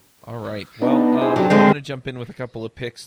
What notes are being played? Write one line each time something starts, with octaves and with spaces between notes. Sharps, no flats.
B3 D4 D#4
E4 G#4 C5
F#3 D4 G4
D3 G#3 C4